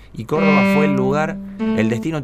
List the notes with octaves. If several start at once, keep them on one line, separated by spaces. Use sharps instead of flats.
G3
A3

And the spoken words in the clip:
y Córdoba fue el lugar, el destino